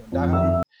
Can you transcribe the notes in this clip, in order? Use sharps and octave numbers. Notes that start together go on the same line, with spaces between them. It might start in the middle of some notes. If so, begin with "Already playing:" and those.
F2
F2 E5 E6